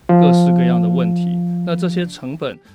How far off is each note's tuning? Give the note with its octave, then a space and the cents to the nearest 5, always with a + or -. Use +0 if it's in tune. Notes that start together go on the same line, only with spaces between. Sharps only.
F3 +0 F5 +0